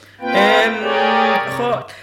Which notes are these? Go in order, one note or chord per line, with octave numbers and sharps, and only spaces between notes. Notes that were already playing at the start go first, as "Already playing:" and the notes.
A#3 C4 F4 B4 G5
G4 G#4 A#4 C#5 D5
C3